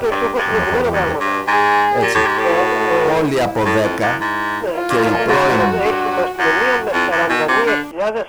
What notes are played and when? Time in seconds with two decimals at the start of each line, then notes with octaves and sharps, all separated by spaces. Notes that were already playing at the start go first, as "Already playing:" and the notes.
Already playing: G4
0.11 G2
0.38 F#2
0.93 F#2
1.20 G2
1.47 G#2 G#4
2.02 A#2 G4
2.14 A2
2.26 G#2
2.38 A2
2.57 F#4
3.11 E4
3.65 A2
3.84 F2
4.02 F#2
4.20 G#2
4.75 F4
4.89 G2
4.97 G#2
5.04 A2
5.11 A#2
5.29 G#2 F#4
5.84 G2
6.38 F#2 F#4
6.93 F2 E4
7.11 F#2
7.29 B2
7.48 C3 D4
7.67 D3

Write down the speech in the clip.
το εξής πως συγκεκριμένα πράγματα εγώ. Έτσι. Ε, ε, ε, Όλοι από 10 ναι, και οι πρώην... Έχουμε αστυνομία με 41.000